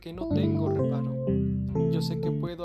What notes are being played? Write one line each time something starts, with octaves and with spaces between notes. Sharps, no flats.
E4
G2 D3 A3 D4
E4
E4
G4
C3 A3 C5
E2 C3 G3
C3 E3 A3 A4
D3 A3 A4